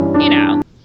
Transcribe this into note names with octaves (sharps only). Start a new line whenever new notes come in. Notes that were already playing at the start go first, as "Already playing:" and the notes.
Already playing: G2 E3 C#4
D4